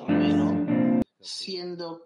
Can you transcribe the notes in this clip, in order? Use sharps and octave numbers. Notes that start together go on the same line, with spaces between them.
G2 F3 A3 D4
C2 A#2 F3 C4 D4